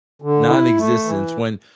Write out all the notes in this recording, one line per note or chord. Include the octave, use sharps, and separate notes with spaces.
D3
E4
A3
E3